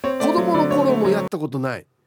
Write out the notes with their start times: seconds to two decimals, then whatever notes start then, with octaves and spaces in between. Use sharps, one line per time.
0.04 C4 C#5
0.20 A3 D5
0.38 F#3
0.54 D3 D5
0.71 C4 C#5
0.88 A3
1.04 F#3